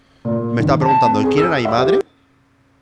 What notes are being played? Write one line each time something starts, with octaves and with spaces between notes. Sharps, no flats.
A#2
D#3
A5
C4
G#4
E6
E5
G4